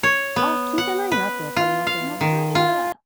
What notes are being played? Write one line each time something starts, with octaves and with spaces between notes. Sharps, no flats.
C#5
B3
F#5
B4
F4
F5
D#3
F4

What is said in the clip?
あ、聞いてないなってわかりません？わかる。